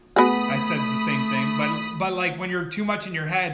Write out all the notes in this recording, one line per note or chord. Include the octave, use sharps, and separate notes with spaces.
A3 B3 F#4 G#4 B5 D#6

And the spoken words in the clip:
I said the same thing, but but like when you're too much in your head,